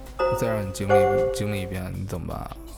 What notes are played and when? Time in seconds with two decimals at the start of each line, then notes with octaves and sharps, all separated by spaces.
0.19 F#4 C5 A#5 D#6
0.89 G4 C5 F#5 D6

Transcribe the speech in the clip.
再让你经历经历一遍，你怎么办？